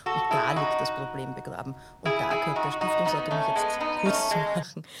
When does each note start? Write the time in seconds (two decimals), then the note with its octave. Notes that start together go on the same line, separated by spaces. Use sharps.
0.06 F#4 A4
0.31 E4 G#4
0.56 D#4 F#4
2.05 E4 G#4
2.31 E4 G#4
2.56 D#4 F#4
2.81 D#4 F#4
3.05 B3 D#4
3.31 A3 C#4
3.56 G#3 B3
3.80 B3 D#4
4.06 A3 C#4
4.31 G#3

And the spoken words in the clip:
Und da liegt das Problem begraben. Und da gehört der Stiftungsrat, um mich jetzt kurz zu machen,